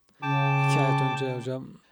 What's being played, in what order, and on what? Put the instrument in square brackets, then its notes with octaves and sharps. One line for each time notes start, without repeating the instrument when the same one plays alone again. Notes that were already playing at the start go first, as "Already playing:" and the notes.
[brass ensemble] C#3 [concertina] G5 A5 D6